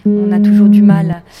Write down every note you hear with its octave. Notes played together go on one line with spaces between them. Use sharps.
G#3
E3